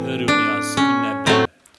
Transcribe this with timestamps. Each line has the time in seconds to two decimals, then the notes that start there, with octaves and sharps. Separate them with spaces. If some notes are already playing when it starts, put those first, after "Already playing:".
Already playing: A2 E3 A3 C4
0.28 D4
0.77 C#4
1.26 A2 F#3 A3 C4